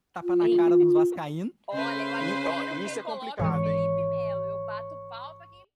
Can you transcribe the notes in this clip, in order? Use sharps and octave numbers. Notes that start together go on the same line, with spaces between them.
F4
C#3 B4 C5
G#1 E3 C#5